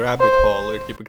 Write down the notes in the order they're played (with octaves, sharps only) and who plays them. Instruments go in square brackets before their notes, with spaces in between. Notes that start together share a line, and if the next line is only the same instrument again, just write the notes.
[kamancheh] C5